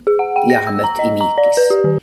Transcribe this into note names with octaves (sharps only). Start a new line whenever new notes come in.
G#4
F#5
G5
A#6
E6
A#5
D#5
A#5
D5
B4
G4
D#3